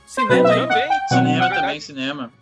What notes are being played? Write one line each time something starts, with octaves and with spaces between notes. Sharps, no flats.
C5
B2 F#3 C4 B4
E5
D#5
F#5
G5
B2 F#3 C4 F#5
F#5
G5